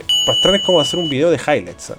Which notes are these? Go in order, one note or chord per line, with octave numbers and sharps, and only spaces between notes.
F#7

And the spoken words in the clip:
Pastrán es como hacer un video de highlights.